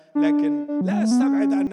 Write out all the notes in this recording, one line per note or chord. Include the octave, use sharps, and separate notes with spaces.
D4
D4
F#3
G#3
A3
B3
C#4